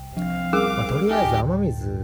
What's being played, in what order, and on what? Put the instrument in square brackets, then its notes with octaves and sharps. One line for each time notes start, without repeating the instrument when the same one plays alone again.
[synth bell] F3 [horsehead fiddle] C4 F5
[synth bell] G3 [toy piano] C#4 G#4 A#4 [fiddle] D6
[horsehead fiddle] D#4 [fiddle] G4 [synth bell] G#5 F6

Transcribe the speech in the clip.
まあ、とりあえず雨水